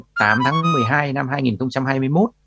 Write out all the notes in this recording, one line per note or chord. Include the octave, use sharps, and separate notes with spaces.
F6
G6
B5
C#6
D#6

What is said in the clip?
8 tháng 12 năm 2021